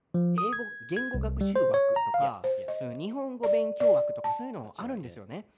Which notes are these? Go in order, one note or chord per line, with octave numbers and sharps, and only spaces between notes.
F3
D#6
G#6
G#6
C2
G3
C5
C#5
A#5
F5
C5
D#5
D5
D5
A5